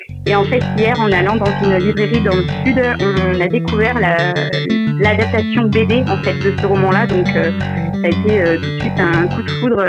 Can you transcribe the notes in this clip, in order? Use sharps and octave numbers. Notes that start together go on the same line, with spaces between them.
F#1
D3
F#2
F#1
D3
D3
F#1
F#1
F#1
E2
D3
D3
E2
D3
F#1
E2
E2
C#3
E2
E3
E3
E2
E2
E3
D3
D3
D3
A3
D3
F#2
F#2
A3
C#3
F#2
G1
F#2
C#3
F#2
G1
C#3
G3
F#1
G3
F#2
F#1
E3
G3
F#2
F#1
F#2
D3
F#1
D3
F#1
F#2
D3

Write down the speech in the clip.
Et en fait, hier, en allant dans une librairie dans le sud, on a découvert la- l'adaptation BD en fait de ce roman-là. Donc, euh, ça a été euh, tout de suite un coup de foudre.